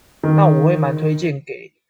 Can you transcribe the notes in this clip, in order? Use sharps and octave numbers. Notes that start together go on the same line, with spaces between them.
D#3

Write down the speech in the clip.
那我会蛮推荐给